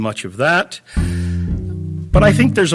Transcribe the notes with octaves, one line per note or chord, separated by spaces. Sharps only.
F2
F#2 D#3
G#2 D3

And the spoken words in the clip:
much of that. But I think there's